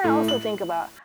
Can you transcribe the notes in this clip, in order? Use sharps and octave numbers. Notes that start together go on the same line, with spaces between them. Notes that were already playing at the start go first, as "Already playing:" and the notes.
A2
F#7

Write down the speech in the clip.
I also think about